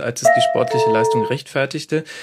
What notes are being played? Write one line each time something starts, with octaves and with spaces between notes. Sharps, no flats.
E5 F5 A#6
A4 A#5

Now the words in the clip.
als es die sportliche Leistung rechtfertigte,